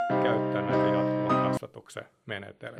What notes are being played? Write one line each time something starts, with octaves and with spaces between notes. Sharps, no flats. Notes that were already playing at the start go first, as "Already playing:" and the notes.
Already playing: F5
C3 G3 C4 D#4
C3 G3 C4 D#4
C3 G3 C4 D#4 D#6